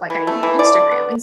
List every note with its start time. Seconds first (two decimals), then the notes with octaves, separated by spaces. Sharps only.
0.10 E3
0.27 A3
0.43 E3
0.59 D3 D5
0.75 D3
0.91 B3